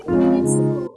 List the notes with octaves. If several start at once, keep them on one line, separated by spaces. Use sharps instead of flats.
F2 C#3 G#3 F4
C#3 G#3 D#4